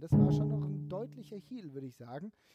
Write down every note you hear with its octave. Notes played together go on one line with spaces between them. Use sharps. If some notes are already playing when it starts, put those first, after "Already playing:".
D3 G#3